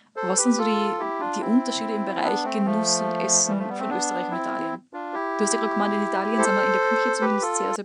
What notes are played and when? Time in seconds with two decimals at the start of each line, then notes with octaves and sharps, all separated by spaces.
0.16 A4 C5
0.37 G4 B4
0.58 F4 A4
0.99 E4 G4
1.20 D4 F4
1.41 C4 E4
2.24 B3 D4
2.44 A3 C4
2.65 F3 A3
3.48 E3 G3
3.58 F3 A3
3.69 G3 B3
3.79 A3 C4
3.89 B3 D4
4.31 C4 E4
4.93 D4 F4
5.14 E4 G4
6.38 A4 C5
7.21 G4 B4
7.42 F4 A4